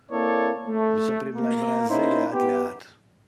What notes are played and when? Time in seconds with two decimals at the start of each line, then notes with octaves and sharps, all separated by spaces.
0.11 A#3 C4 E4 A4 C#5 D5
0.68 A3
1.36 A#3
1.89 A#3 C#4 D#4 E4 C5
2.33 B3 G4